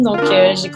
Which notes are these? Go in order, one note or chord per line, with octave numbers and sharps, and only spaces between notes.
A#3 D4 F4 G#4 A#4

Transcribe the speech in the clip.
Donc, euh,